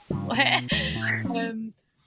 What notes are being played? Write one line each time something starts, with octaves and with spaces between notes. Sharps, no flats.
G2 C#3 F3
B2
D2 E3 G#3
A2
F#3 C4 C#4